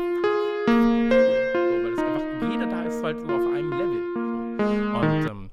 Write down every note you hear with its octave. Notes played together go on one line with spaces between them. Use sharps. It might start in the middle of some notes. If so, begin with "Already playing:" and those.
Already playing: F4
G#4
A#3
C5
F4
D#4
A#3
A#4
F4
F4
A#3
G#3
D#3